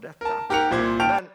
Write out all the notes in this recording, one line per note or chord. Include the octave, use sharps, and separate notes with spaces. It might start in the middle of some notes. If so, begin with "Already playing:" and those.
A#4 A5
G#2 G4 A#4 F#6 C#7 F7
C2 A#2 C5 D6 G#6
G5 A5 F6 G6 D7 F7